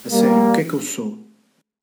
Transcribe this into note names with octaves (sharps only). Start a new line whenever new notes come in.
G3 A#3